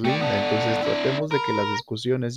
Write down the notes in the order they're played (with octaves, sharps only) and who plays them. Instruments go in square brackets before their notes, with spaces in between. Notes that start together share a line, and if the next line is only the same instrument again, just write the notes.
[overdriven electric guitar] A3 D5 [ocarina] G5
[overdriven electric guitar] B3 A4 [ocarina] D5
[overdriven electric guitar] D4 E4
[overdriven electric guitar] A#4 [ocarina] B5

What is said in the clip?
linda. Entonces tratemos de que las discusiones